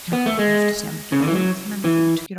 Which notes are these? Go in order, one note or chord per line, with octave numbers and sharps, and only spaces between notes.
B3
A3
G#3
C#3
D3
E3
F#3
E3